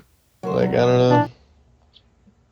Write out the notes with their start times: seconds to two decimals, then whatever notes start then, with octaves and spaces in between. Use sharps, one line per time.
0.43 F#3 A#4 C5
0.59 E2 F#3
1.10 E3 D4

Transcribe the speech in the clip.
I don't know.